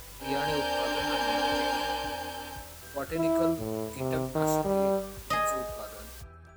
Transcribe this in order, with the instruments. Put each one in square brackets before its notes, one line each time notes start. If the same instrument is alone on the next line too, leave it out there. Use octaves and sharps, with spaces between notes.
[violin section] C4 D4 A#4 G#5 A5 G6
[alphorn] E4
A2
C3
D#3
G3
[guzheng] G#4 D#5